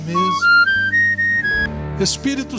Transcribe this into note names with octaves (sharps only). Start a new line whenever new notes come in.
C#6
F6
G6
A#6
A#6
G#6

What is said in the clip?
mesmo. Espírito